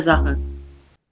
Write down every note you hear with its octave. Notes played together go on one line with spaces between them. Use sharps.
C#2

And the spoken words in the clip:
Sache.